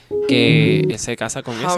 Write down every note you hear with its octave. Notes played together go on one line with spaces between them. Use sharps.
G#4
C#4
D#3
F#3